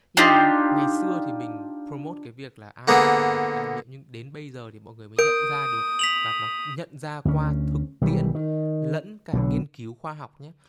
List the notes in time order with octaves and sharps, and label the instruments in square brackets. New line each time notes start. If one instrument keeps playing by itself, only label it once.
[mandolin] D4 D#4 F4 G4
[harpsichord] D3 A#3 B3 G#4
[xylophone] A#4 [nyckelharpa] D#6 [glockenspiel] G6 D7
[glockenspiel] B6 F7 F#7
[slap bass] D2 C#4
B1 D#3 E3 G3
D#3
B1 B2 D3